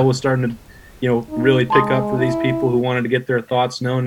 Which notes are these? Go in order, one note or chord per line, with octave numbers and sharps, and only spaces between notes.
D#4
G#3 A5 C6 D#6
E4